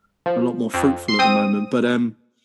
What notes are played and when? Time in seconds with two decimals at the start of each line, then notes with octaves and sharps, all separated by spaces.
0.26 F3
0.74 F2
1.08 C6
1.19 C4 D#6